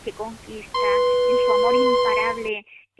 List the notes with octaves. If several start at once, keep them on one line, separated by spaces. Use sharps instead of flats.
B4 C6